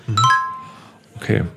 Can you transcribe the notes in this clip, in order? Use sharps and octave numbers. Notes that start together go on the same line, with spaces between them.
E6
C6
G#6